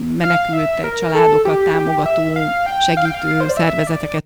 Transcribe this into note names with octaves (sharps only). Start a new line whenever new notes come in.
F5
E5
A#4
A4
G4
G4
E5
F5
G5
F5
G5
F5
C5
D5
E5
D5